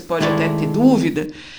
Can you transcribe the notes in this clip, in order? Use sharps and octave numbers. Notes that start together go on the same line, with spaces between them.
D#3 G#3 A3 E4 C#5 D5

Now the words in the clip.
pode até ter dúvida.